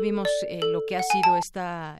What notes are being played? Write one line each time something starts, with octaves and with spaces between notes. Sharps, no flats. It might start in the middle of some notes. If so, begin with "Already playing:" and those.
Already playing: A4
D5
A4
F#5
G#5
A5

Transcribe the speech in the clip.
vimos eh, lo que ha sido esta